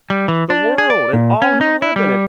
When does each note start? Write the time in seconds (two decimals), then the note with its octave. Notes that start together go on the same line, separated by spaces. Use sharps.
0.10 G3
0.28 E3
0.50 D4
0.78 G#4
0.90 D5
1.13 A#2
1.42 C#4
1.61 D#4
1.82 E4
1.96 G3